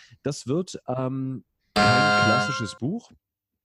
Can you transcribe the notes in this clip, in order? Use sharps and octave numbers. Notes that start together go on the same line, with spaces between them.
G#2 C5 F6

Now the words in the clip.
das wird ähm, kein klassisches Buch,